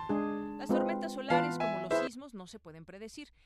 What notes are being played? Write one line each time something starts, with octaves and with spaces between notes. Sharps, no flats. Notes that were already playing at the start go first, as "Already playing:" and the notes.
Already playing: A5 C6
G#3 D4 G#4
G#3 C4 F4 B4
E3 B3 F4 B4 F5 A5
E5 G#5
E4 G#4 B4 C5 E5